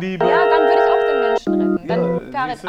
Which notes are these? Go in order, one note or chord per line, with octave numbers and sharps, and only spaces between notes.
G#4 A#4 E5 F5 G5 A#5
G3 D#4 F4
F3 B4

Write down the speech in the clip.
liebe. Ja, dann würde ich auch den Menschen retten. Ja, Dann, Farid, siehste?